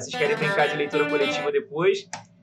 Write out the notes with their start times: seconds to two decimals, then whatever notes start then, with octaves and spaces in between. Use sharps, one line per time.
0.13 B3
0.25 A3
0.37 A3
0.42 G3
0.59 B3
0.92 D4
1.09 D4
1.21 C4
1.32 B3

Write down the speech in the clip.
Vocês querem brincar de leitura coletiva depois?